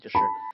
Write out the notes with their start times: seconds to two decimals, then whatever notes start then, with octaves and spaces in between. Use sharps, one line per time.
0.15 A5 B5